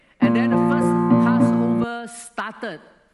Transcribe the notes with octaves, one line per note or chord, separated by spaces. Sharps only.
A#2
F3
F3
A#2
A#2